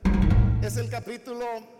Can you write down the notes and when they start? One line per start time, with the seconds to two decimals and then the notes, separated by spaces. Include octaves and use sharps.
0.05 F#3
0.14 F3
0.22 D#3
0.30 A2